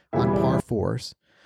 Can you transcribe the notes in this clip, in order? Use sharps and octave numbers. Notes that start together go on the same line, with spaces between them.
E1 E2 C#3 E3 G3 E4 E5
D5